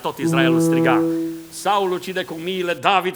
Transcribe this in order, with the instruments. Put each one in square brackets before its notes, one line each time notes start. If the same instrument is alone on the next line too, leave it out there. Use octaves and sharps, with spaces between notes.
[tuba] E3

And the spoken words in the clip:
tot Israelul striga, Saul ucide cu miile, David